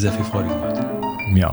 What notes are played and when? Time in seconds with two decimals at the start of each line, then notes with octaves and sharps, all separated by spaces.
0.07 A2
0.21 C6
0.33 D#2
0.49 D4
0.63 A2
0.77 C3
0.89 G#3
1.03 A#5
1.19 D7